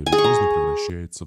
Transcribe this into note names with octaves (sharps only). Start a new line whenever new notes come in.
G#5
G#4
C#6
A#5